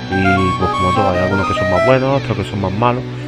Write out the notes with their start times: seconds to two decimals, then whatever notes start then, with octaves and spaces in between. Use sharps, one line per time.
0.12 G5
0.24 F5
0.37 C#6
0.61 G#4
0.73 C#6
0.95 C4
1.14 D#5
1.31 A#4
1.43 D#6
1.56 D#5
1.75 E5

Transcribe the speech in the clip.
Y pues como todo, hay algunos que son más buenos, otros que son más malos.